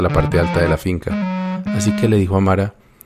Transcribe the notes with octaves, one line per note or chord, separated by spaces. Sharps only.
D3
D#3
F3
D#3
G#3
F#3
G#3
G#3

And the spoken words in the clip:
la parte alta de la finca, así que le dijo a Mara,